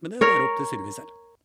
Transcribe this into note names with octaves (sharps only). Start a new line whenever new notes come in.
A#4 C#5